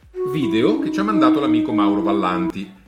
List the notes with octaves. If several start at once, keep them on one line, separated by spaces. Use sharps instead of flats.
F#4
F#4
E4
D#4
C#4
D#4
E4
D#4
D#4
D#4
E4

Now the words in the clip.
video che ci ha mandato l'amico Mauro Vallanti.